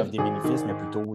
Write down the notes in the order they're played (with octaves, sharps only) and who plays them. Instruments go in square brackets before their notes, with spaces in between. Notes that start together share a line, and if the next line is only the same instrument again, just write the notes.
[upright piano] G#1 G#4
D#3
G#2